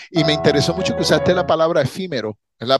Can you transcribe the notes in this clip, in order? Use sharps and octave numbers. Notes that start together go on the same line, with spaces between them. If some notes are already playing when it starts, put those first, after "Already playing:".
E2 E5
E2 E5
E2 C#5
B4
C#3
C#5